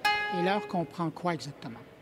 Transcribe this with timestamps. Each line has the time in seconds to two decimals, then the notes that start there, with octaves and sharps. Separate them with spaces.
0.05 G#4